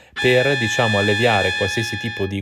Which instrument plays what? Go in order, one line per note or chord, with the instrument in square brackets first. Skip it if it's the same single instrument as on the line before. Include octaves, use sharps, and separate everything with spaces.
[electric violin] G#5 A6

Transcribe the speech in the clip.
per diciamo alleviare qualsiasi tipo di